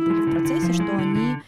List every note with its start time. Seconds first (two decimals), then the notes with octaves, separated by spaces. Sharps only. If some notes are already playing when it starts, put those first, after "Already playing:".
Already playing: E4
0.10 G#3
0.27 D3
0.45 D3
0.62 F3
0.80 G#3
0.98 D3
1.15 D3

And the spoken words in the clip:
были в процессе, что они